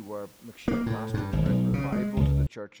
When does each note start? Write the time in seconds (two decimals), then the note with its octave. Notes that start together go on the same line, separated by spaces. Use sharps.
0.68 A#3
0.86 A2
1.14 G2
1.33 G#1
1.46 B1
1.73 C#3
1.92 G#3
2.17 C#2